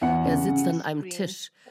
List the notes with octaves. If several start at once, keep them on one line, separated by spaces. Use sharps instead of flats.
E2 F#5
C#3
C#3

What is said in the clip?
er sitzt an einem Tisch,